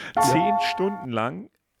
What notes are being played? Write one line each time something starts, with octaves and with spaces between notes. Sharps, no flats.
F5 A5 C#6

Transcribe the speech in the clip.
zehn ja. Stunden lang